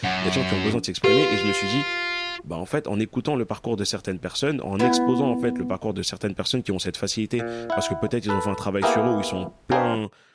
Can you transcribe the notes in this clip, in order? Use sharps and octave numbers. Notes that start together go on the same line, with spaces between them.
F#2 F#5
F4 G4 B4
B3 E4
A#2
E4 F#5
A4 B4
A#3 B3 E4 G4 G#4 A#4
C4 D4 A#4 F5 G5 G#5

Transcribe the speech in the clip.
Il y a des gens qui ont besoin de s'exprimer et je me suis dit bah en fait en écoutant le parcours de certaines personnes, en exposant en fait le parcours de certaines personnes qui ont cette facilité parce que peut-être ils ont fait un travail sur eux ou ils sont pleins